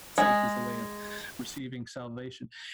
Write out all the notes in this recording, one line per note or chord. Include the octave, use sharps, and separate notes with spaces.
G#3